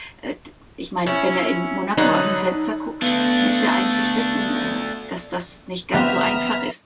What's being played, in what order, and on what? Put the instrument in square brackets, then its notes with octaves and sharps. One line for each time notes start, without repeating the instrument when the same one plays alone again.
[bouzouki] C#4 E4
[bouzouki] D3 F#3 B4 [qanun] D#4
[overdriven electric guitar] A3 D4 [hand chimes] B3
[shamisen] G3 C4 F4 [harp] B3 [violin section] E5 A#5 F6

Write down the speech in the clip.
äh, ich meine, wenn er in Monaco aus dem Fenster guckt, müsste er eigentlich wissen, äh, dass das nicht ganz so einfach ist